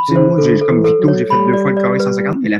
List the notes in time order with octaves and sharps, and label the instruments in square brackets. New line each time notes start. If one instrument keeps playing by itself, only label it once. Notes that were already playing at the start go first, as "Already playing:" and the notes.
Already playing: [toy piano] B5
[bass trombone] C#3
[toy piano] C5
[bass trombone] D3 [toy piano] A4
[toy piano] A4
[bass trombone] E3
[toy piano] A4
[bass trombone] F#3
[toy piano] C#5
[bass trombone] G3 [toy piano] B5
[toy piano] D5
D5
B4